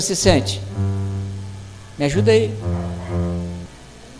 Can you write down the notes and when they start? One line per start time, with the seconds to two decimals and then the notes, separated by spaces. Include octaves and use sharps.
0.22 G2
0.70 G2
2.13 G#2
2.61 F2
3.08 F2